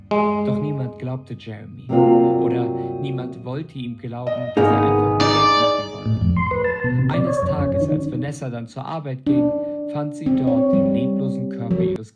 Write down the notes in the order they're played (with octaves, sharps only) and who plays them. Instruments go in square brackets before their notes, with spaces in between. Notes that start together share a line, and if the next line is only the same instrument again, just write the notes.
[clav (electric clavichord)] G#3
[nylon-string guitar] C3 F#3 G3 A#3 C4 F4
[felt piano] D#5
[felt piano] G#1 [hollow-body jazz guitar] A#3 B3 D#4 [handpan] G#4
[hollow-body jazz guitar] D#4 [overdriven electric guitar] D5
[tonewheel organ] A2
F2
C6
B4
A5
B2
C3
D5
C#5
F#2
C#4
D#3
[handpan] D4
C4
C#5
G3
F#3